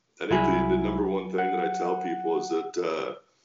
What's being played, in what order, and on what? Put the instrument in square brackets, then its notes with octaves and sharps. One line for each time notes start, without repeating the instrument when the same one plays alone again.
[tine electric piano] C2 E4 B5 [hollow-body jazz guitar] F#3 G#4
[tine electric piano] F#5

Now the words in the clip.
I think the, the number one thing that I tell people is that uh,